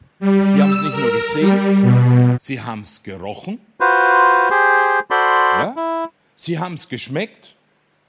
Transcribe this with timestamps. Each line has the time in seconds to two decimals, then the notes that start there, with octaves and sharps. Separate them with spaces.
0.20 G3
0.59 E6
0.92 A#4
1.39 G3
1.82 B2
3.80 F4 F#4 B4 C5
4.50 G4 G#4 C5
5.11 F#4 A4 C5 D5 B5 C6
5.76 E4